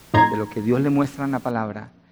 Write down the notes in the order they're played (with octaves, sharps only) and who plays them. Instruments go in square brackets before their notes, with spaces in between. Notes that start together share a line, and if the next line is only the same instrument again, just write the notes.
[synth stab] F2 A2 D#4 A#5 C6 G#6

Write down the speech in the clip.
de lo que Dios le muestra en la palabra,